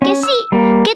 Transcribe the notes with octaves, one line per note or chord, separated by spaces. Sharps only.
C#4
E6
G3 A#3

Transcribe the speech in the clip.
que sí, que